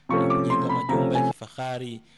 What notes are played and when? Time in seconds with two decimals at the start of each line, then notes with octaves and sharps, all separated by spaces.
0.09 C3 F3 A3 C#4 C#6
0.30 D6
0.50 C6
0.69 B5
0.89 C3 F3 A3 C#4 A#5
1.15 G#5